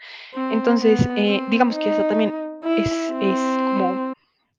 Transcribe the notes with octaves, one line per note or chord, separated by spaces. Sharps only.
C4
B3
C4
D#4
E4
C4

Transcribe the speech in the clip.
Entonces, eh, digamos que esa también es, es como